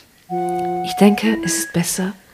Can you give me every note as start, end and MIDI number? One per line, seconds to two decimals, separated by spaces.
0.29 0.89 53
0.29 1.17 78
1.23 1.62 64
1.23 1.35 94
1.43 1.71 92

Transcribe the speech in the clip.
Ich denke, es ist besser,